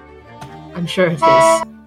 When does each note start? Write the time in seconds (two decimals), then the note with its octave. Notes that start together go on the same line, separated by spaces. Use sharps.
1.22 E4 E5 B5 C#6